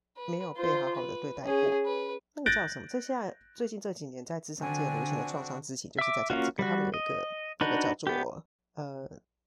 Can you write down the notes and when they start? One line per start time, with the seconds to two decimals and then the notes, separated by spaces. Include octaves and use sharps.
0.17 B4
0.57 F4 C5
0.95 B4
1.44 C#4 G#4
1.86 B4
2.46 F#6 G6 A6 A#6 D7
4.61 D3 C4 D4 F#4 G#5
5.99 E5 D6
6.30 A#3 C#4 F4 F#4
6.59 G3 F#4
6.94 D#5
7.61 D4 D#4 F#4 B4
8.07 B3 G4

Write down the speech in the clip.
没有被好好的对待过。那个叫什么？这现在最近这几年在智商界流行的创伤知情，就是在讲这个。他们有一个那个叫做呃